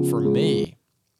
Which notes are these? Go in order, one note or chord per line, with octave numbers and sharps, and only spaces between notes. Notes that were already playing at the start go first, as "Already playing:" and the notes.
Already playing: C#3 F3 B3
G#3